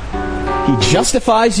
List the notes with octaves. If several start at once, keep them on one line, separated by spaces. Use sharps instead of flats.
G2 F#4
F#3 G4
B2